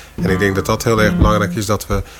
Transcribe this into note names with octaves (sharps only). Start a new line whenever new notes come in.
F3
D3
G3
F3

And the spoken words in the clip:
En ik denk dat dat heel erg belangrijk is dat we